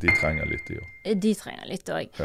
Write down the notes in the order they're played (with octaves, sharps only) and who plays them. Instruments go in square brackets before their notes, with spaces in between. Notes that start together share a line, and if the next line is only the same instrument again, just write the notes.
[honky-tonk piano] C7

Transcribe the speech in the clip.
De trenger litt, de òg. De trenger litt òg.